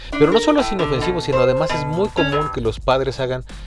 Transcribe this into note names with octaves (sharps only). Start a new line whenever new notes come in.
D4
A#4
A2
D3
B2
C5
B2
C#4
G2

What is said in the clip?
Pero no solo es inofensivo, sino además es muy común que los padres hagan